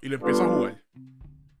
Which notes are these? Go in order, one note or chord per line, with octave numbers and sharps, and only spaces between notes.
G3 B3 D4 F4 A4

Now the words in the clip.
Y lo empiezo a jugar.